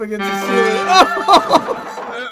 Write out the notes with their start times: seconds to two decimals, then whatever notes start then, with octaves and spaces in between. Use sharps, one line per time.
0.19 G3
0.48 G3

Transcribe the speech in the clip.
against the ceiling. Uh,